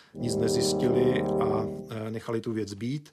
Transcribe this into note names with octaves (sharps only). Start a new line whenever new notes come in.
D#2 G#2 C3 G3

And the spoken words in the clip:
nic nezjistili a eh, nechali tu věc být.